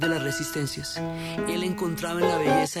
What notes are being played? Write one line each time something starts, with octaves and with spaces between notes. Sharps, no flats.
E4 F#6 F7
E3
G#3
G#4 A4 C5
C4 G#4 C#5 G5